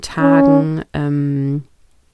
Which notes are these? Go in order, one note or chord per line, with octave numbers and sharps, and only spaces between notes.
C#4